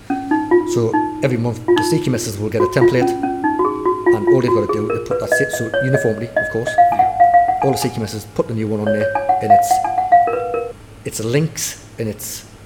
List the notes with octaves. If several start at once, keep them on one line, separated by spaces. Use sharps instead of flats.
C#4
D#4
F4
D#4
F4
D#4
F#4
F4
C#4
C#4
D#4
F#4
G#4
F#4
F4
F4
F#4
G#4
A#4
B4
D#5
D#5
C#5
D#5
D#5
D#5
F5
G#5
F#5
F5
F5
F#5
G#5
G#5
C#5
C#5
G#5
F#5
F5
F#5
G#5
F#5
F5
A#4
B4
A#4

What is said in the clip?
So every month the CQMSs will get a template, and all they've got to do, they put that sit so uniformly, of course. Yeah. All the CQMSs put the new one on there, and it's it's links and it's